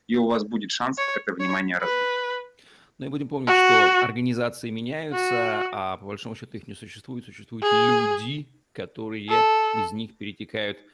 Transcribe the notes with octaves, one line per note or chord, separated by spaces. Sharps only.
C#5
C#5
B4
F#4
F#4
G#4
A4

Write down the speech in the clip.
и у вас будет шанс это внимание развить. Ну и будем помнить, что организации меняются, а по большому счету их не существует. Существуют люди, которые из них перетекают